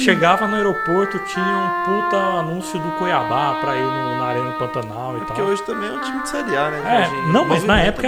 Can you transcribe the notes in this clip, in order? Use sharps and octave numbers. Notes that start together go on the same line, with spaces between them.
A4
A4
G4
F4
D#4
D#4
D4
D4
C4
D4
F4
F4
G4
A#4
C5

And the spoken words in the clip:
chegava no aeroporto, tinha um puta anúncio do Cuiabá pra ir no- na Arena Pantanal e é tal. porque hoje também é um time de Série A, né, É, não, mas na época